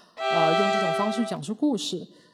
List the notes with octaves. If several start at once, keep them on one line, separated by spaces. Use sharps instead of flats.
G4 E5